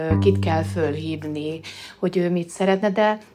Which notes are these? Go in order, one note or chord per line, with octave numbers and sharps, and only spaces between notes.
G2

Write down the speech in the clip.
kit kell fölhívni, hogy ő mit szeretne, de